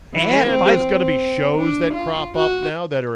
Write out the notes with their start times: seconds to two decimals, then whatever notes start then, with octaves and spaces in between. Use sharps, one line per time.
0.14 E3
0.46 C4
0.95 C4
1.57 D4
1.94 F4
2.36 F#4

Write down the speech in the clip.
And by there's the- Oh, going to be shows that crop up now that are